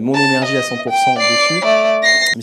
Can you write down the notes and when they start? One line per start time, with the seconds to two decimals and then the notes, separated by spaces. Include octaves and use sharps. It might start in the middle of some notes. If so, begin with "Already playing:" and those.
0.15 A5
0.45 D#5
0.90 G5
1.19 D5 C7
1.65 A3 D5
2.03 A#6 C7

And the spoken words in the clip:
mon énergie à 100% dessus. Mais